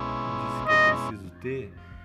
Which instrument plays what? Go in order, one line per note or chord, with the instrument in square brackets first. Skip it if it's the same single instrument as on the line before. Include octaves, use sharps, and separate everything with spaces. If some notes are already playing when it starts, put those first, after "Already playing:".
Already playing: [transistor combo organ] B2 G#3 C#4 E4
[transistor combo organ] B2 G#3 C#4 E4 [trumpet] D#5